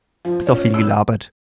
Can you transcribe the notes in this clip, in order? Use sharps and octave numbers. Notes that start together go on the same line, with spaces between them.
F3
C#4
E6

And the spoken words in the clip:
Ist auch viel gelabert.